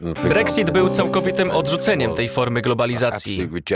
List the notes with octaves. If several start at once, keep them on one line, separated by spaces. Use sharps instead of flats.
C3 D4
C2 C#5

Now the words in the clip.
Brexit był całkowitym odrzuceniem tej formy globalizacji.